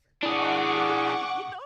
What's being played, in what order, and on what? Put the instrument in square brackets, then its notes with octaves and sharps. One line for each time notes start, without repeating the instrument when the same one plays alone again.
[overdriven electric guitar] D4 G#4 [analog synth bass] E4 [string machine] F#5 C#6 D6